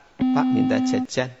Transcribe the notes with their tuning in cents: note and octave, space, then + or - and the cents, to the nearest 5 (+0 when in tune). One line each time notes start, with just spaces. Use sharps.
C4 -30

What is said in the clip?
Pak minta jajan.